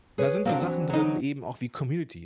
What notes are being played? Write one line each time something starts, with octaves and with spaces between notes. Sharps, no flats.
G#4 B4 C#5
F#3 A#3 C4 D4
E3
F#3 D#4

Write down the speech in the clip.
da sind so Sachen drin, eben auch wie Community.